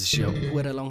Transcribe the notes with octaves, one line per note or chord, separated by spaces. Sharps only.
D3
G#2
F3
D3
C#3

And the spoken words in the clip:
ist ja hure lang